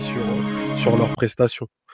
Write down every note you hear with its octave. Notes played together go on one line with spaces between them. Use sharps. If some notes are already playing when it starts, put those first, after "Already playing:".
Already playing: C#3 G#3 D#4 C#6
C6